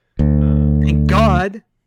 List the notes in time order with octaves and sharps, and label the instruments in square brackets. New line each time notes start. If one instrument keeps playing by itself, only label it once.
[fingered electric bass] D2